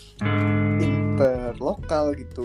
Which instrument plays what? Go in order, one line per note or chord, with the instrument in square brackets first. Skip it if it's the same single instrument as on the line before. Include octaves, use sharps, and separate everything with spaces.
[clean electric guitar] G#2 D3